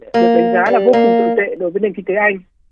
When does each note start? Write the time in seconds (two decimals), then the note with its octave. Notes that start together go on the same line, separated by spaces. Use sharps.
0.14 A#3
0.66 G3
0.93 A#3